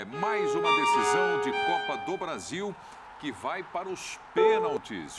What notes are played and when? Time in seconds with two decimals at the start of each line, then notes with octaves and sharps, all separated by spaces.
0.12 G#4
0.64 A#5 D6
0.94 G#4 F#5
1.52 G5
4.38 A4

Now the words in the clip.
É mais uma decisão de Copa do Brasil que vai para os pênaltis.